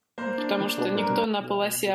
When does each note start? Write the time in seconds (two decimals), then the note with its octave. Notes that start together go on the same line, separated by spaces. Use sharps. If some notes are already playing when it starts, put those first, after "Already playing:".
0.18 A#3 C5
0.38 D4
0.58 D4
0.78 D4
0.97 G2 A#4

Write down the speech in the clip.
потому и что пробок, никто на полосе да.